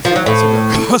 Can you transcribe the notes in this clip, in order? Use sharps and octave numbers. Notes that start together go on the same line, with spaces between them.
F3
F#3
A2